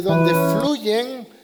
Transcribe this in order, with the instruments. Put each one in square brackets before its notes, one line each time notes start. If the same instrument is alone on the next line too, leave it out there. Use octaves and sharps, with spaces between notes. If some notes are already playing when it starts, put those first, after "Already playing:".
[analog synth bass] E3 [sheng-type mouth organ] B4
[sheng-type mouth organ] C#4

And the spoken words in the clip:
donde fluyen